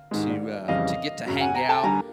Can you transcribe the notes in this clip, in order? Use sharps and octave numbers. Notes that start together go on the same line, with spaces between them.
G#2 D#3 G#3
F2 C#3 E3 G3 D#5 F5
F#2 C#3 F#3
F#5 G#5
G#5 A#5
G5 A5
D3 G3 G#5 A#5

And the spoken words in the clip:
to uh, to get to hang out